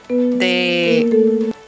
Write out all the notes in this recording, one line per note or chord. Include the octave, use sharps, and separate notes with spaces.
B3 B4
A#3 A#4
A3 A4